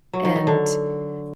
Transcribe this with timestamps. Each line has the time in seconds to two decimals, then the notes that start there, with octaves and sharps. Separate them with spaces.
0.13 F#3
0.25 D#3
0.36 D#3
0.47 D3